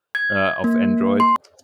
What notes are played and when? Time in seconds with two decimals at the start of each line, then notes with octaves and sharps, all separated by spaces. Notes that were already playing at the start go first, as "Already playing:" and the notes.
0.15 G#6
0.64 A#3
1.20 C6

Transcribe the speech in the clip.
äh, auf Android,